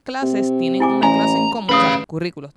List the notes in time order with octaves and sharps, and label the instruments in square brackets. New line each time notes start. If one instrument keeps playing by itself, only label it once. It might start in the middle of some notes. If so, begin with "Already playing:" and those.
[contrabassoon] C3
[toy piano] E4 G#5 D6
[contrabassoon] A1 [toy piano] G#5 [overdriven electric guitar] A#5
[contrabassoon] A1 [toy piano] B4 D#6 [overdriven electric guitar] F5 B5